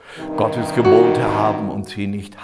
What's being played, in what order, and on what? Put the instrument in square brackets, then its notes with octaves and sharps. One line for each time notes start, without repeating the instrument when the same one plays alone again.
[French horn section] G2 C3 D#3
[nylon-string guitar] F#4